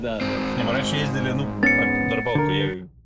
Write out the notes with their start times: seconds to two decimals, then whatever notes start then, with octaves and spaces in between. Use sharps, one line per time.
0.21 G#2 C4
1.63 B3 C#4 A6 C#7
2.35 D3 A#4